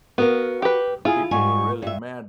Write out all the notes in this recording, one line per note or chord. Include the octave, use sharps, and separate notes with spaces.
B3 F#4 A#4 F5
G4 B4
E4 F4 G#4
G#2 G3 G#5 C#6
G2 E5